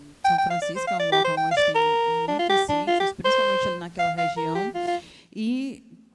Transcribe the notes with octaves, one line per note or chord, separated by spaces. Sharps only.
G5
G5
F5
D5
C5
F5
D5
G4
C5
G5
F5
D5
A#4
D4
F4
G4
D4
F4
G4
C5
F5
F5
A#4
G4
F4
F4